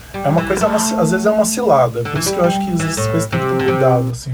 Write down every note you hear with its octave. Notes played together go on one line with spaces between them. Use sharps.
G3
E3
A3
D3
E3
G3
G3
E3
A2
C3
D3
C3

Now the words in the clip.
é uma coisa, uma ci- às vezes é uma cilada. Por isso que eu acho que às vezes as coisas tem que ter cuidado, assim,